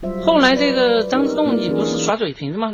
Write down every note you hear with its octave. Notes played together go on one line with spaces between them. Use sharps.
F#3 G3 F4 C5 E5
B4 D5
B4
D#4 G4 A#4
A#3 C4 E4 F4 A#4 D5
E3 A#3 C#4 D#4 G#4 A#4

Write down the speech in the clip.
后来这个张之洞，你不是耍嘴皮子吗？